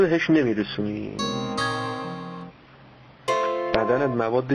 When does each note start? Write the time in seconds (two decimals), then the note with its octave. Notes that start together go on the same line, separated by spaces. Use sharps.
1.19 D#3 G#3 B3 C4 A#4 C#5
1.58 A#2 C#4 C5 A#5 D#6 G#6
2.04 F3
3.28 A3 F4 C5